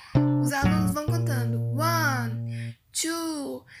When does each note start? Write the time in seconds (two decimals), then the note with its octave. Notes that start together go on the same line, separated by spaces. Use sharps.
0.15 C3 D4
0.62 E1 A2 F#3
1.08 A#2